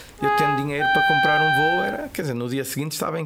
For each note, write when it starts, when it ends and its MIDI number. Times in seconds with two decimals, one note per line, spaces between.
0.21 0.63 68
0.81 2.08 79